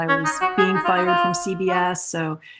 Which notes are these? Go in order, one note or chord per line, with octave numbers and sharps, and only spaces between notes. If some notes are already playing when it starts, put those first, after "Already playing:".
C#4
D#4
F#4
G#4
D#4
F4
D#4
F4
F4
F#4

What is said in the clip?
i was being fired from cbs so